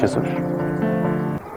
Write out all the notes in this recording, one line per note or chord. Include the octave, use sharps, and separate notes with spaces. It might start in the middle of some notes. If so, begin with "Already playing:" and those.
Already playing: C3
D3 F3
D3
D3
A3
D3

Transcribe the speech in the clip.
Jesus.